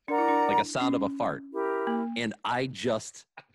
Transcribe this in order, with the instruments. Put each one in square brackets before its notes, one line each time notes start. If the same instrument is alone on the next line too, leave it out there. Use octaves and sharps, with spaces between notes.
[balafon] D4 [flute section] A#4 D5 F#5 A#5
[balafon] E4
D4
C#4
[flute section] E4 G4 A#4
[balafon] A#3